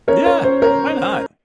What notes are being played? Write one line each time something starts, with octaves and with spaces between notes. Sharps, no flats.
C#4 A#4 C#5
A#4 C#5
C#4 C5
A#4 C#5